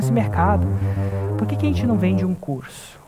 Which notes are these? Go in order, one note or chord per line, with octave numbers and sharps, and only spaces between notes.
C3
G#2
F2
G2
G2
G2
G2
G#2
G2
F2
G#2
G#2
G2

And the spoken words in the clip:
esse mercado. Por que, que a gente não vende um curso?